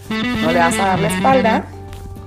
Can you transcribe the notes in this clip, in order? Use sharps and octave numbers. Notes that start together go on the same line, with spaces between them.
A3
B3
A3
B3
B3
A3
G3
E3
F#3
G3
G3
G3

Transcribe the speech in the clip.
No le vas a dar la espalda